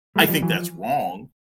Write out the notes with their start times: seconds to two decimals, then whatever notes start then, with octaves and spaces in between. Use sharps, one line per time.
0.16 G3 A3
0.28 F3 G3
0.42 E3 F#3
0.55 F3